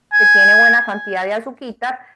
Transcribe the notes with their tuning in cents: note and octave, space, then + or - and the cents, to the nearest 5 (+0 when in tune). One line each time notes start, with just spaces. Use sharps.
G#5 +5